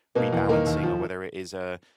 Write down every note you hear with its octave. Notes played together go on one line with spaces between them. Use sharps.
B2 A#3 A#4
E2
D#3 A#3 A#4
D#2
F3